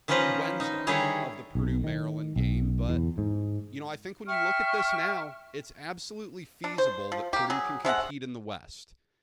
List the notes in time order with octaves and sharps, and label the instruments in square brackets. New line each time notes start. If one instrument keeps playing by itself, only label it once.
[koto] D#3 F3 C#4 B4 C5 A#5
D#4
D3 D#3 G3 E4 G#4 C#5
[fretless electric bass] B1
D#3
B1
E2
G#2
[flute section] E5 G5 C#6 F6
[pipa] D4
C5
F3
A#3 G4
F#3 G#4
C3 G#3 A3 F#5